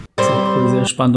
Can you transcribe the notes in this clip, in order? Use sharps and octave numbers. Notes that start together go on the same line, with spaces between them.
G3 C4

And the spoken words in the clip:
Sehr cool, sehr spannend.